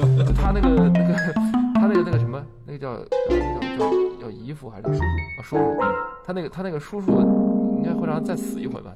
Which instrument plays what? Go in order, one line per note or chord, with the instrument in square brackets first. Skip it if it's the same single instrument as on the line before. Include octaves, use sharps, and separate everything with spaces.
[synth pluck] C3
G1
G1
C4
F3
D#5
G#6
A3
B3
A3
F4
A#2
[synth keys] B4 C5 G#5
B1 D4 F4 A6 B6
A5
C4
A4 D#5 G#5 B5 C#6
F#4
[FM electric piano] D3 G4 E5
E2 A#5 A#6
C#7
D4 E4 A4 F#5 G#5
B4 C5 A#5 C6 E6 F6
[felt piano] G3 G#3 A#3 C4 G4